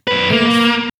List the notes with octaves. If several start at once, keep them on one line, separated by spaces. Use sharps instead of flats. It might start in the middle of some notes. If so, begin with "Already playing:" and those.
F#2 B4
A#3